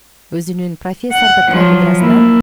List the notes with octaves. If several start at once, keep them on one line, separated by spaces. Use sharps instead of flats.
F#5
F3 F#3
A#3 E4